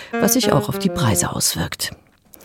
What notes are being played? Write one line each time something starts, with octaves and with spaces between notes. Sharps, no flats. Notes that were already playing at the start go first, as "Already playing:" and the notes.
A#3
G#3
G3
F3